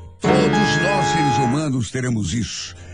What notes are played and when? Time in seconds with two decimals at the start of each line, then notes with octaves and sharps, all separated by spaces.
0.24 C#2 D3 F#3
0.53 G#5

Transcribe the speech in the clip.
todos nós seres humanos teremos isso.